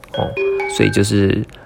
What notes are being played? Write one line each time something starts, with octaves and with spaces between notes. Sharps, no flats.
C#5
G4
G#5
G6